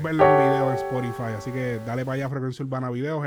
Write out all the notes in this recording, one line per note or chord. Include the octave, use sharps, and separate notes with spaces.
G4 A4 C#5 F#5